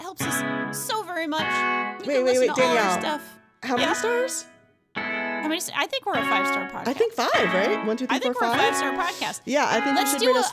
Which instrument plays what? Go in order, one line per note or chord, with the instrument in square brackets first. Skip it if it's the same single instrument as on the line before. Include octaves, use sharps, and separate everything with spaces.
[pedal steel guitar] C#3 G#3 B3 E4
G#3 B3 F#4
F#3 A3 E4 A4
B3 E4 B4 D#5
G#3 B3 E4 A4
C#4 F#4 C#5
A3 C#4 E4 A4 D#5
C#4 F#4 B4 E5
C#4 G#4 B4